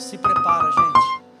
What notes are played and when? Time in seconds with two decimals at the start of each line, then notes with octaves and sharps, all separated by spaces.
0.24 D#6
0.36 D#6
0.49 D6
0.60 D#6
0.77 D6
0.95 C6